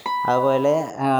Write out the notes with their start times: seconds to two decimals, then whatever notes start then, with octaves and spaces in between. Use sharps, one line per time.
0.06 B5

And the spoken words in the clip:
അതുപോലെ